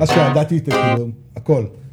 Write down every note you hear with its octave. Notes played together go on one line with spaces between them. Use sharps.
C3 D#3 F#3 B3
G#3 C4 E4 G4